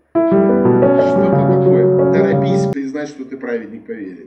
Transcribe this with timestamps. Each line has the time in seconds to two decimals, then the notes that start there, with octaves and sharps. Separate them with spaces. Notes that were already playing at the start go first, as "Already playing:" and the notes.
0.15 E4
0.32 G3
0.49 B3
0.65 B2
0.82 C#4
0.99 C#4
1.16 G3
1.32 C#3
1.49 F#3
1.66 F#3
1.83 F#3
1.99 C#4
2.16 G3
2.32 C#3
2.49 G3